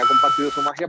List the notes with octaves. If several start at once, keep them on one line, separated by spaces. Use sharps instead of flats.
E6